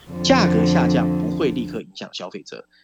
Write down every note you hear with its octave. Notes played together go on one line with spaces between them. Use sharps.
F2 D3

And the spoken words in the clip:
价格下降不会立刻影响消费者。